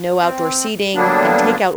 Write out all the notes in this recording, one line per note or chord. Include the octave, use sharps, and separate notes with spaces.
C4
D3 F#3 G3 A#3 B3 D4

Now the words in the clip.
no outdoor seating, and takeout